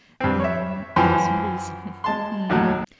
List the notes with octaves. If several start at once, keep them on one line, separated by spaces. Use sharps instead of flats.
G2 C4
C#5 E5
F#2 E3 F3 G5 C6
G#3 A5 C6
D#2 A2 F#3 F#5